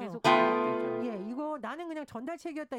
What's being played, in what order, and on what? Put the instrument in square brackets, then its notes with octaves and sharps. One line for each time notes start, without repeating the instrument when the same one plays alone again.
[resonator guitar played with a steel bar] A3 B3 F4 G5